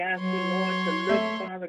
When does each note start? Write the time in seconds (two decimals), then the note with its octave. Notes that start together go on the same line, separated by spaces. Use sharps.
0.19 F#3 C#5 C6
1.09 A3 E5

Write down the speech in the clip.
ask you, Lord, to look, Father